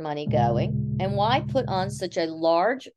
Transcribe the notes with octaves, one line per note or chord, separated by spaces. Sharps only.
D#2 A#2 C#3 G#3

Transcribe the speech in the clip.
money going? And why put on such a large